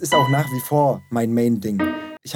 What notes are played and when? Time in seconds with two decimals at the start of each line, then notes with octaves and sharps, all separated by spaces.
0.12 B5
1.79 D#4